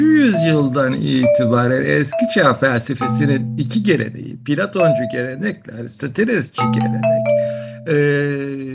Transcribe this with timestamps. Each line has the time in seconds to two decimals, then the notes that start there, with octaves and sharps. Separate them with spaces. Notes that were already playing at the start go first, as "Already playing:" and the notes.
Already playing: B2 A3
0.34 E5
1.23 D5
2.13 E5
3.01 B2 A3 G5
4.80 E5
6.58 B2 A3 G5
6.81 G5
7.03 E5
7.26 D5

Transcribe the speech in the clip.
yüzyıldan itibaren eski çağ felsefesinin iki geleneği, Platoncu gelenekle Aristotelesçi gelenek, e,